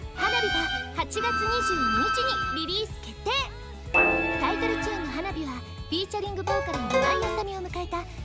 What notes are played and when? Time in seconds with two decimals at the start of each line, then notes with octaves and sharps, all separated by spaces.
0.17 F#5 G5
1.19 E6 G6
3.94 F2 G#2 F3 C#4 E4 A5 E7
6.47 C#5 A5
6.74 B3
6.90 B3 C5
7.02 F#4 C#5
7.22 A3 F4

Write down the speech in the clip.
「花火」が 8月22日にリリース決定。タイトルチューンの「花火」はフィーチャリングボーカルに今井あさみを迎えた